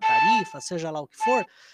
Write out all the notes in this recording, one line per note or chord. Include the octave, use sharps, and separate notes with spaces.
A5
A5